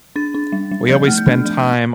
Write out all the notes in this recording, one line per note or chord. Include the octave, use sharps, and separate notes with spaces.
D4 A6
D4
G3
G3
F3 G6
A3 F6
G6
D4
F3